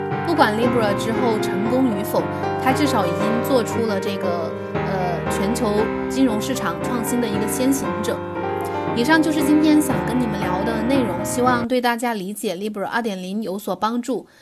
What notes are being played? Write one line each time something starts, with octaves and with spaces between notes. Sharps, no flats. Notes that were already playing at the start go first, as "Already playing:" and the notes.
Already playing: G2 D3 G3 G4 A#4
G2 D3 G3 G4
G#4
C2 A#2 G3 C5
C5
C2 A#2 G3 G#4
F4
G2 D3 F3 F4
D#4
G2 D3 F3 F4
G4
G2 D#3 G3 G#4
C5
D5
G2 D#3 G3 C5
G#2 G3 A#4
A#4
D5
G#2 G3 C5
D#2 D#3 G3 G#4
A#4
D#2 D#3 G3 C5
C2 C3 G3 C5
C2 C3 G3 C5
D5
F2 D3 G3 C5
A#4
F2 D3 G3
G2 F3 C5
G2 F3 A#4
G4
G#4
F4
D4
F2 D#3 G3 D4
D4
C4
F2 D#3 G3
D#2 D3 F3
D#2 D3 F3 D4
D#4
C2 A#2 F3 D#4
D#4
A#2 F3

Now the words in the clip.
不管 Libra 之后成功与否，它至少已经做出了这个呃全球金融市场创新的一个先行者。以上就是今天想跟你们聊的内容，希望对大家理解 Libra 2.0有所帮助。